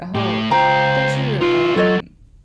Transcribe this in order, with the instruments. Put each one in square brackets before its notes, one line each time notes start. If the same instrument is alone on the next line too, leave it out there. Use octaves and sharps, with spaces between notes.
[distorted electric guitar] A2 [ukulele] G4
[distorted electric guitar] C#2 F5 [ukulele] F4 G5 A#5 [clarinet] C5
[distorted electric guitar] D#4 B4 [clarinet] F4
[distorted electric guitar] F#3 [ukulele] F4 C#5 D#5 [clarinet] A4